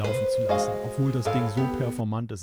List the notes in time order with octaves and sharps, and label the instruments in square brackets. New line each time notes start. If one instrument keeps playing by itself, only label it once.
[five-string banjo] B4 [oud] C5
[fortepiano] G#3 [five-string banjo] F#4 D#5 F5
[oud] A2 [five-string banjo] G#4 A4 F5
[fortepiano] B3 [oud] G4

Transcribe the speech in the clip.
laufen zu lassen, obwohl das Ding so performant ist.